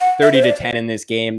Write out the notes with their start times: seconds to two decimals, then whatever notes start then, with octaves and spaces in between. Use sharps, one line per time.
0.01 F#5
0.22 E5
0.34 C5
0.44 D5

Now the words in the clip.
30 to 10 in this game.